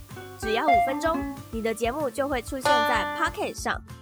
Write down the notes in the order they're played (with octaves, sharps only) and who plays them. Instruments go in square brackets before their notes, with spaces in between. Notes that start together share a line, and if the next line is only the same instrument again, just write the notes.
[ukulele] F#4
G4
F5
D4
C#4
[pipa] D4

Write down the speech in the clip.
只要五分钟，你的节目就会出现在 Pocket 上。